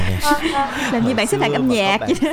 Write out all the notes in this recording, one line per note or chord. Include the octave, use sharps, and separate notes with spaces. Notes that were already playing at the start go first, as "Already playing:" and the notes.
D4
C#4